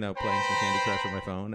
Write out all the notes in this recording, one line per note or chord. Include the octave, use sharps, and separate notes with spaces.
B4 C5 G5 A#5 B5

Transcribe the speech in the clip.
know playing some Candy Crush on my phone,